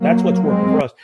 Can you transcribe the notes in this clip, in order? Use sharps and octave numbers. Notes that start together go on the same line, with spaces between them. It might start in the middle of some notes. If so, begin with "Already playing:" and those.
Already playing: F#3 A#3
G#3 C4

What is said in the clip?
That's what's working for us.